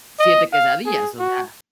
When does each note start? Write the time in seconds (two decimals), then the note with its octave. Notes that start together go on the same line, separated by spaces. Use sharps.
0.20 D#5
0.53 F5
0.86 G#4
1.19 F#4